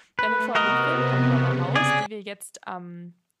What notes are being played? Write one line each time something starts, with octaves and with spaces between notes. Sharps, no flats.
A3 B4
C3 B3 F#4 A#4 D#5
C#3
G#4 D5 F#6 B6